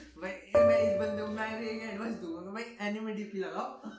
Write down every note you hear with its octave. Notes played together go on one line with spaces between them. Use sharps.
D5